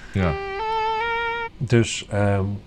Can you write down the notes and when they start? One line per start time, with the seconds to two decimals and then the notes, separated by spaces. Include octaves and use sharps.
0.19 G4
0.59 A4
1.00 A#4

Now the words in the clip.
Ja. Dus, ehm,